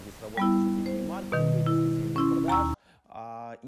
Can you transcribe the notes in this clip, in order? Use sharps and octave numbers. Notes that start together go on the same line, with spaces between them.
G3 B3 E4
C5
B2 D#3
E4
C#4 E4 C6
D#2 A#5 C#6 E6